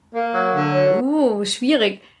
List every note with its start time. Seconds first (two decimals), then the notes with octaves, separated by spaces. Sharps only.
0.15 A#3
0.34 F#3
0.54 D3
0.73 F#3